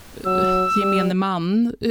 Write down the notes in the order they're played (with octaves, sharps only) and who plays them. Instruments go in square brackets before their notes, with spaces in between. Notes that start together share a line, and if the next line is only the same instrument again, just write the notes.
[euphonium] F#3 [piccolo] E6
[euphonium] G3